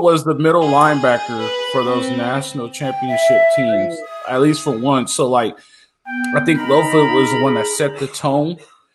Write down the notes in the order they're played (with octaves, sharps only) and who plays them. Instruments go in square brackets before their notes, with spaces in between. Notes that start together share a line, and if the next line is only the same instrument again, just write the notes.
[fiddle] G#4
B4
C4
[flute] G5
E5
D#6
[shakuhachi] B3 [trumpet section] G5
[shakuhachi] D#4 [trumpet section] A#4 A#5 B5
[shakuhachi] G#4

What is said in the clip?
was the middle linebacker for those national championship teams, at least for one. So, like, I think Lofa was the one that set the tone.